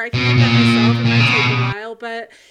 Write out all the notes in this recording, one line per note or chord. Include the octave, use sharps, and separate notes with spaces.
B2
A#2
A#2
C#3
B2